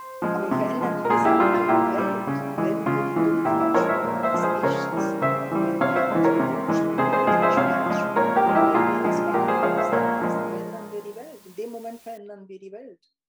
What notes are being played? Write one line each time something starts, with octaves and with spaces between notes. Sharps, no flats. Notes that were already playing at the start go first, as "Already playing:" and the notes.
Already playing: C5
F3 G#3
C3
F3 G#3
A#4
A#2 F4 G#4
E4 G4
G3 F4
F4
A#2 E4 G4
G3
C#3
E3 G#3
C#3 F4
E3 G#3
A#2 E4 G4
E4
F3 G#3 A#4 C#5
C5 E5
A#2
C5 E5
F3 G#3
G#4 C5
C#3 A#4 C#5
E3 G3
C#3 C5 E5
E3 G3
C3 C#5 F5
C5 E5
E3 G#3
A#4 C#5
C3
E3 G#3
C3 G#4 C5
G#4 C5
F3 G#3 F4 G#4
C5 E5
C3 C#5 F5
F3 G#3
A#2 A#4 C#5
G4 A#4
F3 G#3
E4 G4
A#2 F4 G#4
F3 G#3
A#2 G4 A#4
G#4 C5
F3 G#3 C#5 F5
C5 E5
A#2 A#4 C#5
F3 G#3